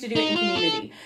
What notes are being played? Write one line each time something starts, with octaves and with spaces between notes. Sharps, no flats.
D#4
F4
A4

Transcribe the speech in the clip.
to do it in community.